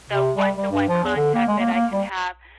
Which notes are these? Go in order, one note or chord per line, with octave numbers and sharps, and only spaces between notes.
C3
G3
G3
G2
F3
E2
D3
A#3
G#3
A#3
A#3
G3